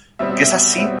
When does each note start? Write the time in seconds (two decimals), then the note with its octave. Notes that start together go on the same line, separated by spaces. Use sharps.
0.19 B2 G3 C4 E5
0.78 B2 G3 C4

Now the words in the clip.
que es así.